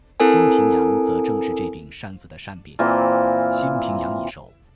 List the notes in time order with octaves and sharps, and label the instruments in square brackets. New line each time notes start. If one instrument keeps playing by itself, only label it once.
[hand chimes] C4 E4 A4 A#4 G#5
[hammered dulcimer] A#2 E3 A#3 C4